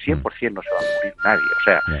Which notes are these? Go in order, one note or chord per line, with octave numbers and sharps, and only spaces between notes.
D5
F6